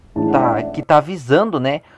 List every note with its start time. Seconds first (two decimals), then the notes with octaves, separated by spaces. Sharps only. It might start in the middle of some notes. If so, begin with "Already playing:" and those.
0.16 A1 A2 G#3 D4 A5
0.29 F#5
0.39 D5
0.44 E5
0.57 D5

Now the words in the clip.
tá que tá avisando, né,